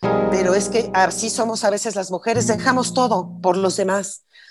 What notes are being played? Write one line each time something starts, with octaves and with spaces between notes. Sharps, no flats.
B1 F3 G3 G#3 G#4 A#4
A#2 F3 G#3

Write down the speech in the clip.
Pero es que así somos a veces las mujeres, dejamos todo por los demás,